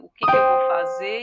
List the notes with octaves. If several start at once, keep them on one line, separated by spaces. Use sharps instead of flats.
D#6
G5
C5